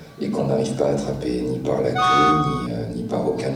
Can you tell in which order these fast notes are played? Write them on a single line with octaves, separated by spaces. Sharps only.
F#5 D#6 C#6